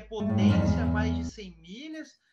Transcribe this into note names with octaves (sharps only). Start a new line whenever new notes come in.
A3
A2
G#2
F2
E2